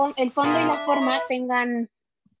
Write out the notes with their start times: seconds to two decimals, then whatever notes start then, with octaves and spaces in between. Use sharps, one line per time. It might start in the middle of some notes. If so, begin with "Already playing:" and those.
0.44 B2 F4 G#4 A#4
0.74 D4 E5
0.87 B5 C6
1.01 D#4 C#5 A#5
1.14 B4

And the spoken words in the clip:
el fondo y la forma tengan